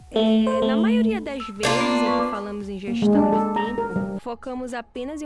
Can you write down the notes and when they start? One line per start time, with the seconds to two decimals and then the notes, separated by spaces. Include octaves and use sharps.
0.16 A3
0.47 C5
0.62 A3
1.40 E6
1.63 A#3 D4 F4
1.81 B3
2.06 B4 C#6
2.88 A#3
3.02 G#3
3.15 D4
3.32 A4
3.56 A#5
3.78 A#4
3.96 G3